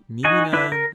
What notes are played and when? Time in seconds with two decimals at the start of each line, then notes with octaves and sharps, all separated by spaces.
0.24 D#4 F#4 D#5 G#5
0.53 D4 E4 B4
0.72 A#4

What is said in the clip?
می‌بینن